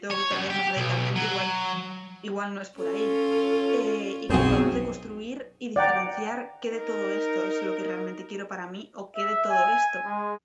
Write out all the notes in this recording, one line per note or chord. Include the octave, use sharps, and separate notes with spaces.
C#5
F#2
G4
B1
F#3
C#4 F4 A4
B1 F#2 F#3 C4 G#4
D5 F#5 G5 A#5
D#4 A#4
E5
G#5
G#3